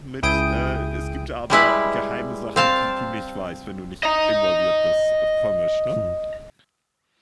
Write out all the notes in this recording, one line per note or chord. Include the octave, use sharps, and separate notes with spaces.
C#2 E4 G#4 G5 D#6 D7
G3 G#3 E4 B4
C4 F5 A5
D#5 A#5